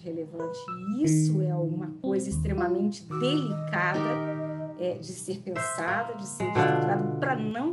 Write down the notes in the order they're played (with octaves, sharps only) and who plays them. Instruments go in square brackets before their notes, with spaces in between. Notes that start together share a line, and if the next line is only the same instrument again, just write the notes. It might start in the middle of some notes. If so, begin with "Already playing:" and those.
[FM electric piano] B4
E6
D#3
C4
D#2
F4
[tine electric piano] D#3 D6 E6 [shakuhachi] F#4
[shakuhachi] D#5
[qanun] D#4 G4 A#4
[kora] C5 E5
A#3
G#3
B2 D3 D4 F4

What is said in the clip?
relevante, isso é uma coisa extremamente delicada é, de ser pensada, de ser estruturada, para não